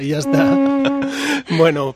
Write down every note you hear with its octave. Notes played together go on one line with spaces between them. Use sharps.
C#4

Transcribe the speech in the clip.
ya está. Bueno,